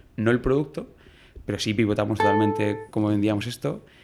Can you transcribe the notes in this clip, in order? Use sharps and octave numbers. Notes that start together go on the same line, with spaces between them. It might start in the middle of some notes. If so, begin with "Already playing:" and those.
A4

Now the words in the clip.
no el producto, pero sí pivotamos totalmente cómo vendíamos esto